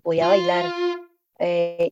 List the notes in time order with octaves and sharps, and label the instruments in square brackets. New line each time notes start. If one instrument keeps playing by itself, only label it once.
[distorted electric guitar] F4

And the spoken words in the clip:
podía bailar. Eh,